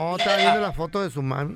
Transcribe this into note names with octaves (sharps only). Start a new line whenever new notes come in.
F5
D#5
F5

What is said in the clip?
No, estaba viendo la foto de su mami.